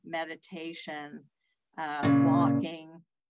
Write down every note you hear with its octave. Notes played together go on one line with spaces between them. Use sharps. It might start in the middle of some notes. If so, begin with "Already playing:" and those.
A#2 C#3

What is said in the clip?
meditation, uh, walking.